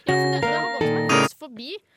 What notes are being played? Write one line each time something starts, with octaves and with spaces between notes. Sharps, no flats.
C#3 F#4 A#6
A#3 A#4 F5
A#2 D#3 A4
A2 C#3 D#4 A#4 D5 D#6 D#7 F7